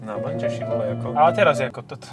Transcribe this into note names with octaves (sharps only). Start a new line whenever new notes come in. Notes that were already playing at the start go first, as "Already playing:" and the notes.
A#2 C#5
A#2
D5
A#2
E5
A#2 D5
A#2
A#2
A#2 E5
A#2
D5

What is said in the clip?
Nám len Češi vole ako. Ale teraz ako toto.